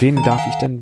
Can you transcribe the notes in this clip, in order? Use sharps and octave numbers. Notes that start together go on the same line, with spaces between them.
D#3 A#5
G#5
F#5
F5 G#5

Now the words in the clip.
wen darf ich denn